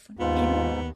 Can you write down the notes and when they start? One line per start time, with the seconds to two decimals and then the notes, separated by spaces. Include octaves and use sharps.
0.20 D#2 G#2 B3 F4